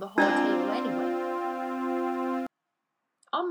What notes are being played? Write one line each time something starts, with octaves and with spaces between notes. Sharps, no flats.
C4 D4 F4 D5 G5 A#5